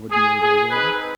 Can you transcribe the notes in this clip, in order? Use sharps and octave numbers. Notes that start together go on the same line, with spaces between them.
G#4
G#4
G#3 C4 D#4 B4